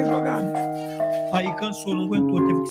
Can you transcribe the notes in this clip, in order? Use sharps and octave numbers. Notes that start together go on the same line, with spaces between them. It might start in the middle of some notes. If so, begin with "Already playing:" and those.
Already playing: D#3
F#5
F#5
E5
A5
D#4
C#3
C#3 F#4